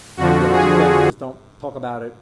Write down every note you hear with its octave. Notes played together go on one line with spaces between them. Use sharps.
F2 D3 F3 F#4
G#4